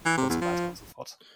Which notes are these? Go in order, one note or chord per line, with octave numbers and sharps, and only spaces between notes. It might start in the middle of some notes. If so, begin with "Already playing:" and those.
E3
C3
E2
F3